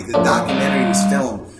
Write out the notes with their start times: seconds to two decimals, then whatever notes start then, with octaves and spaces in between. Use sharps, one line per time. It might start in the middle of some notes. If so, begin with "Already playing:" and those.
0.14 A2 F3 D4
0.49 G3 D#5 F5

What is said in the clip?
The documentary was filmed.